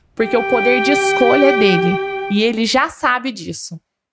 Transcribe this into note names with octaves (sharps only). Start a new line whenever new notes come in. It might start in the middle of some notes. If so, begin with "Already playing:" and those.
G4 G5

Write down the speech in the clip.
porque o poder de escolha é dele e ele já sabe disso.